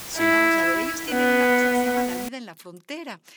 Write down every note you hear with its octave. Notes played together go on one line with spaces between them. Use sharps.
E4
B3